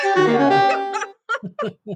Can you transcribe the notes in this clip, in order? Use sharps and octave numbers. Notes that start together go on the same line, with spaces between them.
G4
F#4
A#3
C#4
G4